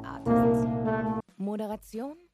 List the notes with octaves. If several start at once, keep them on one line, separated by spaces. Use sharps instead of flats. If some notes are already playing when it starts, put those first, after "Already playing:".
Already playing: A1 A2
C2 A#2 A3 A#3 C4 D#4
A3